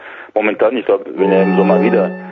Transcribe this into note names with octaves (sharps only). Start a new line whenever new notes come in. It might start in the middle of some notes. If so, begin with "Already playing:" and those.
F#3 G#4 A5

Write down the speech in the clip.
Momentan, ich glaube, wenn er im Sommer wieder